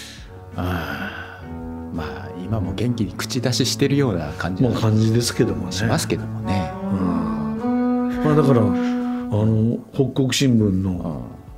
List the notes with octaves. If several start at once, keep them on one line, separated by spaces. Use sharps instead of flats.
F#2
E2
F#2
F#2
G2
A2
A2
F#2
F#2
F#2
F#2
A2
F#3
G3
A3
B3
B3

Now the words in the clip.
あーまあ今も元気に口出ししてるような感じはまあ、感じですけどもね。しますけどもね、うん。まあ、だからあの北国新聞の